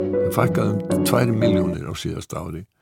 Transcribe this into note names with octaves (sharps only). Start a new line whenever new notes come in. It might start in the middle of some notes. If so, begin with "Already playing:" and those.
Already playing: G2 F#3 C#5
B4
F#2 E3
F#2 D3 F#3 C#5
F#2 D3 F#3 D5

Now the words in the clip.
Þeim fækkar um 2 miljónir á síðasta ári.